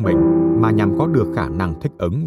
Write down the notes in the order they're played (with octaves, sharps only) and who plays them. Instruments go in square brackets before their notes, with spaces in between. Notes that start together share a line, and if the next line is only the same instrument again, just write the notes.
[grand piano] F2 E3 G3